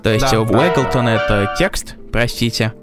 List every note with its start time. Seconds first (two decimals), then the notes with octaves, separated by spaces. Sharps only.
0.12 C#5
0.58 A#4 E5 F#5 B5
1.15 D5 F#5 D6 F6 G6